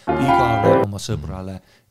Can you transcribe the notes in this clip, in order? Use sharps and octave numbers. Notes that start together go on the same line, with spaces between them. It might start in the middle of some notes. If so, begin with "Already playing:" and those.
D#2 C#4 F4
F5 G5 B5
E3 C4 G4 B4 D5